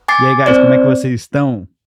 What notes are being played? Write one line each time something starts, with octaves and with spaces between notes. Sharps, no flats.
G#5 D6 A6 C7
C4 C5 D5